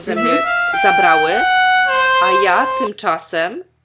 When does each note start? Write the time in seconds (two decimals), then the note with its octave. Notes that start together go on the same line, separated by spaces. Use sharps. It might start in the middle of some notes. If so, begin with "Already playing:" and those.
0.16 E5
0.45 F5
0.73 G5
1.30 F#5
1.88 C5
2.45 C5